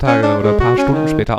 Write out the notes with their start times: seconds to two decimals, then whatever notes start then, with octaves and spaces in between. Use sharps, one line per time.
0.06 C#4
0.23 D4
0.42 G#3
0.60 F#4
0.78 C#4
0.92 D#3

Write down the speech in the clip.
Tage oder ein paar Stunden später